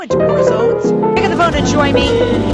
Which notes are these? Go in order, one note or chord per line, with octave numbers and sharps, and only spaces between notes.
E2 B2 G3 C5
D#5
D5
C5
B4
A#4
G#4
D3 F3 G#3 B3 D4 G#4
A4
A2 F3 A#3 C#4
B4
A#4
B4
A2 F#3 A#3 D4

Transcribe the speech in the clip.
into war zones. Pick up the phone and join me.